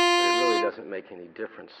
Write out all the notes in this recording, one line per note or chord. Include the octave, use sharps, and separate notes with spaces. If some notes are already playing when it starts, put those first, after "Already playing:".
Already playing: F4